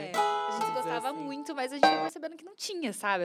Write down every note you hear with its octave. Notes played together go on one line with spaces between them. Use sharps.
G#4 B4 E5
A4
D#3 G5